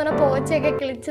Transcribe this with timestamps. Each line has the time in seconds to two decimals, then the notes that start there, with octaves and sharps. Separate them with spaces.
0.10 G2 D3 F#3 A3 C4 B4 D5
0.63 A4 C5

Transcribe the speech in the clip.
പറഞ്ഞാൽ പോച്ചയൊക്കെ കിളിച്ച്